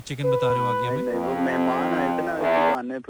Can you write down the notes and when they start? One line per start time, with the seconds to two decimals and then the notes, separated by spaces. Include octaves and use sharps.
0.22 B4
1.10 F2
2.38 E2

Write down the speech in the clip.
चिकन बता रहे हो आगे नहीं नहीं वो मेहमान आए थे ना इसी बहाने